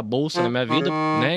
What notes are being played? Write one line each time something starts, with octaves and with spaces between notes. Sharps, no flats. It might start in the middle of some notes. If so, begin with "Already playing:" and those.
F3
D#3
C#3
D#3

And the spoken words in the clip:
bolsa na minha vida, né?